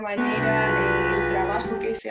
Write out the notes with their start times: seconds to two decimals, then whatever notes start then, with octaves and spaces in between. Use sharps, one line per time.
0.17 D2 B3 B4
0.33 C2 D4 E5
0.68 F#3 F4 G#4
1.64 A#3 G4